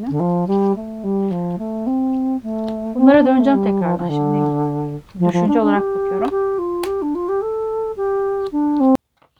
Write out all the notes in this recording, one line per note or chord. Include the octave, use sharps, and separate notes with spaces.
D3
F3
G3
A3
G3
F3
A3
C4
A3
C4
D4
C4
A3
G3
F3
F3
D3
F3
F3
D4
D4
G4
G4
F4
G4
D4
F4
G4
A4
G4
D4
C4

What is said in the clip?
mı? Bunlara döneceğim tekrardan. Şimdi düşünce olarak bakıyorum.